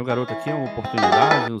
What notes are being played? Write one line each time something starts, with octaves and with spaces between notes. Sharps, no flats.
C#4
E3
E3
G#3
C4
G4
G#3 F#4 G#4
G4 A4
D#4 G#4 A#4
A4 B4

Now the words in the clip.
um garoto aqui, é uma oportunidade, não